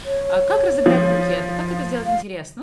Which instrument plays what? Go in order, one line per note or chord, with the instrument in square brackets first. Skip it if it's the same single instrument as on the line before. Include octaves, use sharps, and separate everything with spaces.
[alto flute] C#5
[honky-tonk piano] F3
[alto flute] F5